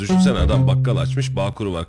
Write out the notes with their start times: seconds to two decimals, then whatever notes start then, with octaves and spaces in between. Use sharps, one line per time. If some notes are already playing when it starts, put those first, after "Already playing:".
0.09 F#3
0.38 C#2
0.52 C3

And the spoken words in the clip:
Düşünsene adam bakkal açmış bağ kuru var.